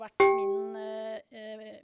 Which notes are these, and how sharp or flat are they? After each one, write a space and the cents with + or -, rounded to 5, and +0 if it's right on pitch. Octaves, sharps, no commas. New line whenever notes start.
G4 +0 G5 +0